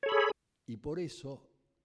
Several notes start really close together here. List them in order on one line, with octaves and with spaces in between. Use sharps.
C#5 A4 B5 G#4